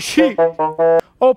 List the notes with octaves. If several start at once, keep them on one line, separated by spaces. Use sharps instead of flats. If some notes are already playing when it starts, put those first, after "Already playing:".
F3
E3
D#3
E3